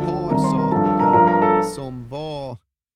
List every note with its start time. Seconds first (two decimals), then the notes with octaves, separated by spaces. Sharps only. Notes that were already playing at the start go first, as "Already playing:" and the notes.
Already playing: D2 D3 F3 A4 A5
0.29 C2 C3 D#3 G3 A#4 A#5
0.43 C5 C6
0.57 A#4 A#5
0.72 G2 F3 A4 A5
0.85 A4 A5
1.00 A#4 A#5
1.13 G2 F3 A#4 A#5
1.28 A#4 A#5
1.42 A4 A5